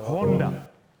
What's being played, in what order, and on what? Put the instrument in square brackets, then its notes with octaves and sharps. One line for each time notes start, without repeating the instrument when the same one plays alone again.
[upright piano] G#1 F#2 C#3 A#4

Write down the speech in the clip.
Honda.